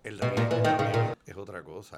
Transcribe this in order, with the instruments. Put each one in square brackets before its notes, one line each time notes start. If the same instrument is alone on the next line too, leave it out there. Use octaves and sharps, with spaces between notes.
[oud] B2
A#2
E3
D#3
C#3
A#2